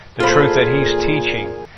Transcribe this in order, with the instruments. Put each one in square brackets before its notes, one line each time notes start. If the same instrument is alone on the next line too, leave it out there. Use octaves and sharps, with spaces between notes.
[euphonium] A#2 [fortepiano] F4 B5 [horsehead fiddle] G#4 [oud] A4 C5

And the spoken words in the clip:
the truth that he's teaching.